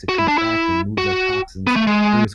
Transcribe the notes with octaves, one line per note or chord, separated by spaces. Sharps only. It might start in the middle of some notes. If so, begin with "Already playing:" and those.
F#4
E4
D4
E4
F#4
B3
A3
G#3